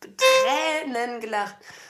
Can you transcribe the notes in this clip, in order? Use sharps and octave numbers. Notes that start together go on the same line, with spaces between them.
C5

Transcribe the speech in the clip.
Tränen gelacht.